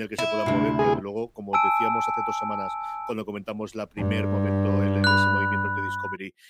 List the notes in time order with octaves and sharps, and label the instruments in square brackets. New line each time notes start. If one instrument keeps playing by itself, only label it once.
[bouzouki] E4
[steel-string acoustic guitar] D2 C3
[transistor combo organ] G#4
[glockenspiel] G#5 A5 E6 D7
[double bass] G2
[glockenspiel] B5 F#6